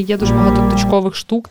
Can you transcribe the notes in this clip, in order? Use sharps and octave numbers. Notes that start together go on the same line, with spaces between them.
A#1 A#2 G3 A#3